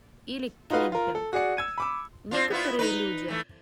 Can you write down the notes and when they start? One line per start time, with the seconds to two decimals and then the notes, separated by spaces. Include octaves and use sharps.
0.70 D#4 F4 F#4 B4 F5
0.92 F4 A#4
1.15 A4
1.33 F#4 G#4 D5 C#7
1.57 E6 G#6 D#7
1.78 B5 D6 E6
2.31 C4 D4 F4
2.50 B3 E4 F4
2.79 D#4 B4
3.28 E3 A3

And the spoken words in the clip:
или кемпинг. Некоторые люди